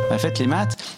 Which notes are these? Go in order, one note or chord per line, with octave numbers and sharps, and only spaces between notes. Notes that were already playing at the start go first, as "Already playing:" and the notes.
Already playing: A2 C5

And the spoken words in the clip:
Bah, faites les maths,